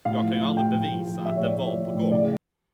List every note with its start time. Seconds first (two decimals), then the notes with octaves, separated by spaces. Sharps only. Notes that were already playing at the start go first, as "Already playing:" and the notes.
0.05 A2 F5
0.22 F3
0.40 F3
0.57 A2 G5
0.74 A2
0.91 F3
1.09 F3
1.25 A2 E5
1.36 C#5
1.43 A2 D5
1.60 F3
1.77 F3
1.94 A2
2.11 C#3 D5